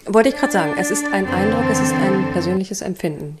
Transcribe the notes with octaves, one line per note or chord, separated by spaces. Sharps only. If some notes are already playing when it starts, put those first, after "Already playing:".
D4 D5
F#2 D3 E3 C4 A4 C5